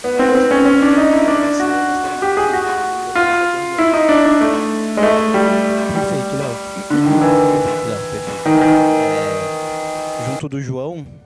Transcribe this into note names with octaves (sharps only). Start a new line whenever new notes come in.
B3
C4
C4
C#4
C#4
D4
D#4
E4
D4
F#4
G4
G#4
F#4
F4
E4
D#4
D4
D4
A3
G#3
A3
G3
G3
D3
D#3
E3
D#3
E3
D#3